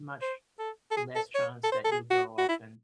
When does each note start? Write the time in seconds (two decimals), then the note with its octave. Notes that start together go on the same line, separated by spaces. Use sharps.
0.21 C5
0.59 A4
0.91 A4
0.97 G#4
1.15 A4
1.35 C#5
1.64 A4
1.72 C5
1.84 A4
1.92 G#4
2.10 F#4
2.38 F#4
2.49 E4